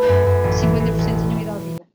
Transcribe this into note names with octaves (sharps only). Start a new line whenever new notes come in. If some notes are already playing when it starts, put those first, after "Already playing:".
Already playing: A3 B4
F#2
F#2
A1
E3
E3
E1